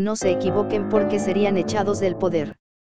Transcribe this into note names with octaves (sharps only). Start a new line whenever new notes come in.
G#1 C4 C5
G#1
G#2
D2 D4 D5
D2
D3
A1
A1
G#2